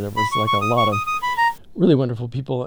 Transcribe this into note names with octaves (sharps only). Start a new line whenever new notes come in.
B5
C#6
C#6
D#6
C#6
D#6
D#6
B5
A#5